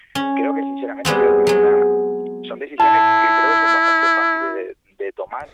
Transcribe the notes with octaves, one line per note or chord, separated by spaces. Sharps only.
C#4
G3 G#3 B3 C4
F#3 G#3
E4 A5